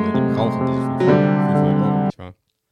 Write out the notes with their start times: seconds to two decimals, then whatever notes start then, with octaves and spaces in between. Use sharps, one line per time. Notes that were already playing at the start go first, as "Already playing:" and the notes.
Already playing: F#3 G#3 A3
0.14 C3
0.61 C3
1.00 F#3
1.07 D3 G3
1.55 D3